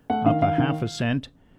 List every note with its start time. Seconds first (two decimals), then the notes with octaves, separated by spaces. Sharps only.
0.10 A3 F#5
0.26 D#3 F5
0.42 D#3 F5
0.58 D#3